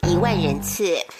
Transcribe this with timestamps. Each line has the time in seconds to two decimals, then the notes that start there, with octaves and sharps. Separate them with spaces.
0.03 G1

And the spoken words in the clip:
一万人次。